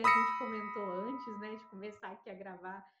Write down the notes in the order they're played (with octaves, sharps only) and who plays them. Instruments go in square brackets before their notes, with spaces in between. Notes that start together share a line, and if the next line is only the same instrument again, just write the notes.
[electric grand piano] B5 D#6 E6 A#6 C#7